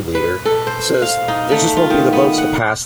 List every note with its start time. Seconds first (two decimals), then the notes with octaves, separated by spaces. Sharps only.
0.15 B4
0.45 A4
0.67 C5
1.02 F5
1.28 D#4
1.52 A3
1.77 F4
1.90 D#3
2.13 B3
2.38 F#5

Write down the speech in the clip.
Leader, says there just won't be the votes to pass